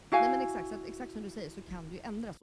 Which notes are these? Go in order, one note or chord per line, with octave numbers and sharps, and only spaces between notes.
E4 F#4 F5 G#5